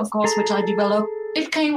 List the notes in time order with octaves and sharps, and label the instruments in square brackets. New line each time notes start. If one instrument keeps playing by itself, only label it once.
[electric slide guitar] G#4 A4 A#5